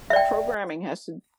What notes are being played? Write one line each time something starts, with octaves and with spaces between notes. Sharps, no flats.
D5 E5 G5